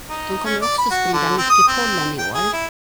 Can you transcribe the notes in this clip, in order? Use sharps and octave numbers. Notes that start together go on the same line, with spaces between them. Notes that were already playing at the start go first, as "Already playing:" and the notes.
D#4
C#4
D5
B5
F#4
D3
C4
D#6
C4
G5
G#4
E4